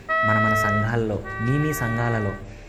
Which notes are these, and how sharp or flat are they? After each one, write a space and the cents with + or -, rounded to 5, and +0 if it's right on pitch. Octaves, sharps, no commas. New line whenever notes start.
E5 -30
G4 -35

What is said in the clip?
మన మన సంఘాల్లో మీ మీ సంఘాలలో